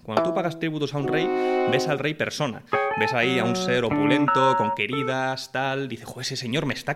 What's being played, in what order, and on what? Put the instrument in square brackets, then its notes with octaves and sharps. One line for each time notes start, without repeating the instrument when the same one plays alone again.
[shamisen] E3
[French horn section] C4 D#4 F#4
[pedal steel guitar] G#4 C#5 G5
A4 G#5
F#3
D3 D4
C#5 A#5 E6 F#6
A4